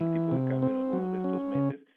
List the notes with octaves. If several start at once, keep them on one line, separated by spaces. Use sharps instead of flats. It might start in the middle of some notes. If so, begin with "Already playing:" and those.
E3
C3
C4
F#3
C#4
C#3